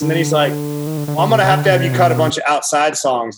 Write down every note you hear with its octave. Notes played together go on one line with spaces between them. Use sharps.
D3
D#3
D3
D3
D3
C3
C3
D3
D3
C3
B2